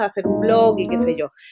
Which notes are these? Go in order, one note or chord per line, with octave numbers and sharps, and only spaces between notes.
B1 A#2 G#3 D#4
A#3
B3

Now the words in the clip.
a hacer un blog y qué sé yo.